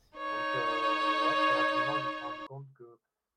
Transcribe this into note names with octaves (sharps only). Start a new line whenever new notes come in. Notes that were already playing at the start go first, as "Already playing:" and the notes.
D#4 C#5